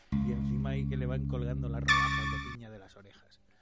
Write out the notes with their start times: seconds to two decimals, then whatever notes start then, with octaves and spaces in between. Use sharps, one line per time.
0.12 C#2
1.88 C#6 D6 A6